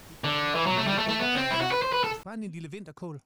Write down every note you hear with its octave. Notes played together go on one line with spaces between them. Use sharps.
D3
E3
F#3
A3
G3
A3
A3
B3
C4
E4
F#4
B4
C5
B4
A4